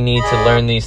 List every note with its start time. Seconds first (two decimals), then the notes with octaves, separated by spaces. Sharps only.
0.15 B5
0.19 D#5
0.23 G#4
0.27 D5